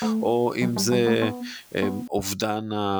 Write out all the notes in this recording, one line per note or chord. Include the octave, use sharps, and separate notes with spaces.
A3
F#3
G3
G3
A3
B3
B3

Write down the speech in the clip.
או אם זה אובדן